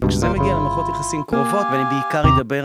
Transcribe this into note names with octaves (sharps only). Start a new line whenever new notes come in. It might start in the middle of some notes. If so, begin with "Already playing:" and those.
C#2 G2 B2
D1 A#2 A#4 C5 F5
G1 C#3 E4 F4
A#3 G4 F5 G#5
D#2 C3 G4 A#5